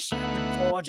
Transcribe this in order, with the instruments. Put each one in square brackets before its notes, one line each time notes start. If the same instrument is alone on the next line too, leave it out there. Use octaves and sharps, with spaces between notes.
[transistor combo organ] D2 B3 F#5 [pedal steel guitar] A3 D#4 E4